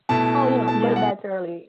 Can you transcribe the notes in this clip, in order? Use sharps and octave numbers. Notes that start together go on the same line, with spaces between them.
B2 A3 E4 A5
A5
F#5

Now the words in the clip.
oh, you know, go to bed early.